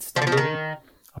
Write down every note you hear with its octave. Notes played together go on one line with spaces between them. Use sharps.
F3
D3
F3
C#3
D#3